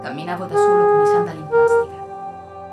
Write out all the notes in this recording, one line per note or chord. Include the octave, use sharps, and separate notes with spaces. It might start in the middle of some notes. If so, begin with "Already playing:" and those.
G#4
A#4
A#4